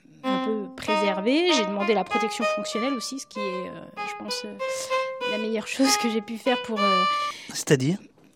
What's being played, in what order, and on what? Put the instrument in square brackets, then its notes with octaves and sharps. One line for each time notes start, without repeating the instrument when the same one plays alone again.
[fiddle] C4
D#4
D#4
F4
G#4
D#5
D5
C5
G#4
B4
C5
C5
B4
G#4
B4
D5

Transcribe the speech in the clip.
un peu préservée. J'ai demandé la protection fonctionnelle aussi ce qui est je pense la meilleure chose que j'ai pu faire pour c'est-à-dire?